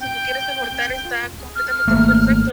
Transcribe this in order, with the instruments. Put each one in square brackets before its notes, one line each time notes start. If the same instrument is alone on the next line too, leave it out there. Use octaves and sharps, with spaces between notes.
[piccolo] G5
F6
[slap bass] G#1 A3 A#3